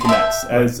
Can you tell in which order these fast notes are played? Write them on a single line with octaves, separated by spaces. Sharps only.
C6 A5 E5 G5